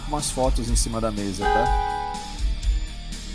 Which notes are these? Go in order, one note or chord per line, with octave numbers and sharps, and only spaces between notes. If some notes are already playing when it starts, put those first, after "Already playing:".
G#4 B4 G5